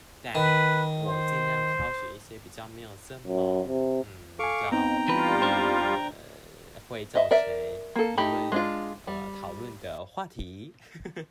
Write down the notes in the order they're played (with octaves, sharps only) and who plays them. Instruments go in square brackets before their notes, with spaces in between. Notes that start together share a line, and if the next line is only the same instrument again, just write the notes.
[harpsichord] D#3 [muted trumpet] B4
[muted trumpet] C5
[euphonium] F#2
C3
[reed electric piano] A4 G#5 [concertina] F5 C#6 D6
[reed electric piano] B3 C4 D#4 [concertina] G5 A#5
[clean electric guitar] E3 B4 [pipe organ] G3 F4
[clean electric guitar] D4 C5
[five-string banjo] D#5 E5
A#4 D5 E5
A#3 A4
A3 D#4 G4 B5
G#3 D4 F4
G3